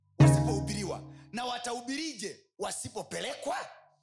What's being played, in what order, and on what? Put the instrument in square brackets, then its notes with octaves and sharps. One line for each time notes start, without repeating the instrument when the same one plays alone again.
[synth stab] D#2 C#3 D#4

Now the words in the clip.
wasipohubiriwa na watahubirije wasipopelekwa